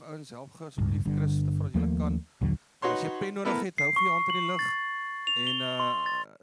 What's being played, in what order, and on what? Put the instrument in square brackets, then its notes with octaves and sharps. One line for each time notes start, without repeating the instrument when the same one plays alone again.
[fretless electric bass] D1 G1 C#2 G2
G1 G2 D3
D#2 F3 A3 A#3
A#1 D#2 D3 F#3
[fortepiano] D#4 F#4 B4 C#5 C6
A3 B3 E4 A4 A#4
[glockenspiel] C7
C#6
F#7
A6
F7
G7
C6
A6